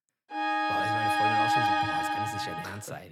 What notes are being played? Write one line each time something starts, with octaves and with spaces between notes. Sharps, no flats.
D#4 G#5